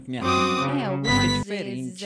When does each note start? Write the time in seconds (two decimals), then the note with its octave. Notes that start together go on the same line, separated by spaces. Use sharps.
0.21 F#2 C4 F#4 D6 D#6
0.62 C#3
1.06 G1 B3 B6